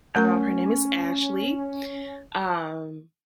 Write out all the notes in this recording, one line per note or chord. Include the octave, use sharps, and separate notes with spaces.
A3 C#4 A#4